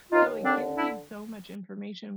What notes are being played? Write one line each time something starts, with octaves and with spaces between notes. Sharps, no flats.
D#2 D#4 F4
D3 C4 D4
D4 E4